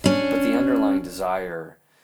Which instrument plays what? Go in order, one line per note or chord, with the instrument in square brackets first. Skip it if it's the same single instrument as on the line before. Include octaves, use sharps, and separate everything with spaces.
[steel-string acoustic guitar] C#4 D4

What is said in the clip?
But the underlying desire,